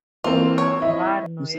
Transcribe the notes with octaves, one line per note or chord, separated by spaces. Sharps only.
E3 A#3 C4 F4
C#5
E4 D#5